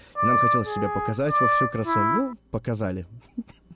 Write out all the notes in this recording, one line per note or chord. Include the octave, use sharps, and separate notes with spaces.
D5
G#4
D5
E4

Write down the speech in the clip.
И нам хотелось себя показать во всю красу. Ну, показали.